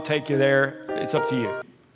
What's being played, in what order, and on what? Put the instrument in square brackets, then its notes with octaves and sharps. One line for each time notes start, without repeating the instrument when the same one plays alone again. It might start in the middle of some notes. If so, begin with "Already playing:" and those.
Already playing: [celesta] D#4 A#4 G5 A#5 [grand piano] D#5
[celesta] D#4 C5 D#5
[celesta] D#4 C5 D#5 [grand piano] G4
[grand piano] A#4
[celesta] G4 D#5 C6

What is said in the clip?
take you there. It's up to you.